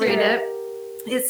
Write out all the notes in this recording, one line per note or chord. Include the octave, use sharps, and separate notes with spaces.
G4 A#4 F#5